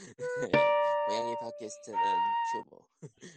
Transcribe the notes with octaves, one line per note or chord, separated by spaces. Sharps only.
B4
D5 A#5
A#5